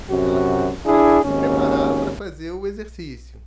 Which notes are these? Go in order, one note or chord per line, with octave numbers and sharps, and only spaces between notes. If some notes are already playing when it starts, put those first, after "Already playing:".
F#2 C3 F#4
D4 E4 G#4
G#1 D#2 C#4